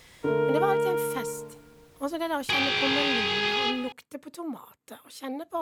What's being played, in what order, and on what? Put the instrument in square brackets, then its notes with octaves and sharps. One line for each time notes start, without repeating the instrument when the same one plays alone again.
[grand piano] D3 A3 [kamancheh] A#4
[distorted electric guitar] G#4 G5